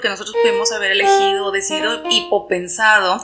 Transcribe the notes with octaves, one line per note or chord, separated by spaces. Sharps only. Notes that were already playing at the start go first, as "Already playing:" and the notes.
A#4
G4
D#4
F4